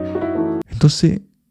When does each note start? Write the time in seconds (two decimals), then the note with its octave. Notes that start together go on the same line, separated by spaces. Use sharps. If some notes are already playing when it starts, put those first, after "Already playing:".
Already playing: F#2 D#4
0.15 F#4
0.21 E4
0.35 E3 A3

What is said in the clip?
Entonces,